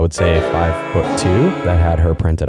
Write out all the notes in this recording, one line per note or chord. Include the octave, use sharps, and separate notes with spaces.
F#3 D#4 G4 A#4 D5
C#3 E3 A3 E4
D3 C4 C#4 F#5 G#5